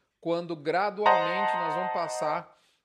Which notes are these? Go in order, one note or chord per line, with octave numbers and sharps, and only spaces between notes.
C5 D#5 F#5 A5 A#5 C6